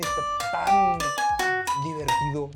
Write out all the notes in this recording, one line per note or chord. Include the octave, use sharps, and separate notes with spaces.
D5
F5
G4
D5
G#5
F#4
B5
A#5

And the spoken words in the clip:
Está tan divertido.